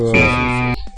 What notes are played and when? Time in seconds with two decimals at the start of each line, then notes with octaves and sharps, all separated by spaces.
0.15 B2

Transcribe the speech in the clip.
そうそうそう。